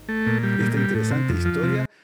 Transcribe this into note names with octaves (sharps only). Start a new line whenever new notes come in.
A3
A#2
G3
A#2
G3
A2
C3
F2
F3
C3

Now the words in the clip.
Esta interesante historia